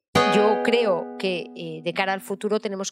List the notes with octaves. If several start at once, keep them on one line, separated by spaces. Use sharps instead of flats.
B3 G#4 C#5 D#5 G5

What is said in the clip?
yo creo que eh, de cara al futuro tenemos